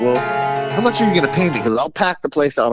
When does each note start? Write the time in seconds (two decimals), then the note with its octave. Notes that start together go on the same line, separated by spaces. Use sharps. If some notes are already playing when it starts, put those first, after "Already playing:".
Already playing: F#3 A3
0.15 C#3 F4
0.42 A3
0.56 F#4
0.70 C#3
0.97 A3 G#4
1.18 G#4
1.24 A2
1.39 F4
1.53 A2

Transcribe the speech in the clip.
Well, how much are you going to pay me? Because I'll pack the place out.